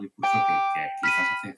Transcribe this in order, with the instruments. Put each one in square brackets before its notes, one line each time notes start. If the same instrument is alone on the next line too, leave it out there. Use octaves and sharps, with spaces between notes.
[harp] G5 [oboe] D6
[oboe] B5 [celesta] F6 B6 D#7